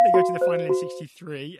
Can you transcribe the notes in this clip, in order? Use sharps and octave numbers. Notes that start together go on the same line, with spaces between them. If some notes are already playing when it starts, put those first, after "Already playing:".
Already playing: F5
F#4
C5
F#4